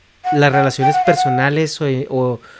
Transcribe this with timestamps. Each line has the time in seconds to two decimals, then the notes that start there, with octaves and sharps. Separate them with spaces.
0.24 F#5
0.53 F#5
0.81 G5
0.93 F#5
1.05 F5
1.16 F#5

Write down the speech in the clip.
las relaciones personales o,